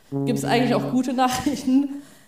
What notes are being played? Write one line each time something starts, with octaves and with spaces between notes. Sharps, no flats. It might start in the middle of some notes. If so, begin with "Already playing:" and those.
C#3
C#3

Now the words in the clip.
gibt es eigentlich auch gute Nachrichten?